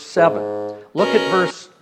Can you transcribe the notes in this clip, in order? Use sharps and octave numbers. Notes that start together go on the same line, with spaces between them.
G#2
B2 C#4 A#4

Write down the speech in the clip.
7. Look at verse